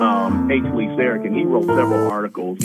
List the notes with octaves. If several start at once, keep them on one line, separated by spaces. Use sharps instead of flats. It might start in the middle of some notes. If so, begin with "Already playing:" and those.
Already playing: A#3
F2
D3
A3
F3
A2 A#4
A4